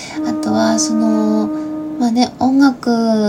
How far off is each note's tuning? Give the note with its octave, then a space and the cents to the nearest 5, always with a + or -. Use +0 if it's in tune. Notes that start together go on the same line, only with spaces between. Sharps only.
D#4 -20